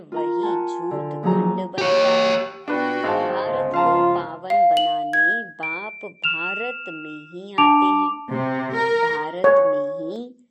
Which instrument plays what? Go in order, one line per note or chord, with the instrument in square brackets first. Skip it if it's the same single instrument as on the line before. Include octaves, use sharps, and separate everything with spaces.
[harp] F4 A#4 A#5
F#5 G#5 A5 C6
D3
D#2 F3 F#3 G#4 C5 A#5
[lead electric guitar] G4 C#5
[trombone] A#2 [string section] B3 F#4 G5 [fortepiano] D4 B4
[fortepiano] G#1 F5 A5 [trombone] C5
[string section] G1 C#2 C#3
[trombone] F3 [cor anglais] F4 [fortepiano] F5 A5 A#5
[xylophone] F5
F#7
G#6
[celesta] D7
F6 E7 F7
D4 A5 D6 D7 F7
[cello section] C3
A#4
[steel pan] C#5